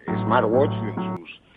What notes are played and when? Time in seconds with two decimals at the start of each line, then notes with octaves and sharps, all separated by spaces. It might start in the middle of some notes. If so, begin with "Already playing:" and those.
0.08 A1 A2 F#3
0.52 A1 A2 F#3
0.97 A2 F#3